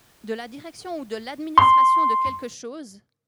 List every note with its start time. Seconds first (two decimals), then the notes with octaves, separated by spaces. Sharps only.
1.58 C6